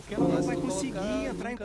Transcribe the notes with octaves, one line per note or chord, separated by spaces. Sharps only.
F#2 D3 F3